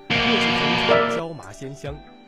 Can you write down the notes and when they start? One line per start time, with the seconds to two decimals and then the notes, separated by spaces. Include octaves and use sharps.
0.11 F2 B2 A#3
0.89 A#4 D5 E5